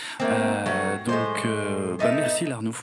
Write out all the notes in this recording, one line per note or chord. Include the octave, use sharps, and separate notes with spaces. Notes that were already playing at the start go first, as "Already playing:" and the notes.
A3 A#3 C4
F#3 A3 C4
A2 G#3 C5
B3 D#4 A4 E5